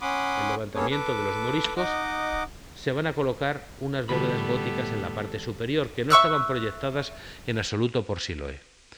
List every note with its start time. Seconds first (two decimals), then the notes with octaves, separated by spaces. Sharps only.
0.01 C#4 F#5 B5 C6 D6 D#6
0.75 A#3 B3 C#4 G#4 A4 C#5
0.91 A4 B4 D6
1.77 D#4 D#5 F#5 D6
4.09 A2 D3 E3 G3 B3 F4 A4 B5
6.10 E5 C#6 E6 F#6